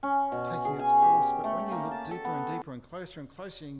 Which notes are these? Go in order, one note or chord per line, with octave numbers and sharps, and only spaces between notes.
C#4
B2
G#4
G#5
G4
A3
A#3
A5
A4
B3